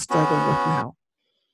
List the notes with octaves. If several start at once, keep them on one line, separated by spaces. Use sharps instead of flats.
B3 C#4 F#4